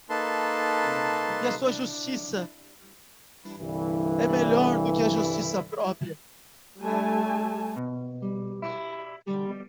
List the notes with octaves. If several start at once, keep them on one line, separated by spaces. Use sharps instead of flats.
A#3 D#4 A4 B4 A5 C6
C2 G2 D3 E3
G3 A3 G#5 A5